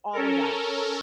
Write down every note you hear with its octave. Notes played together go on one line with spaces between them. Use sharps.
C#4 A4 A#4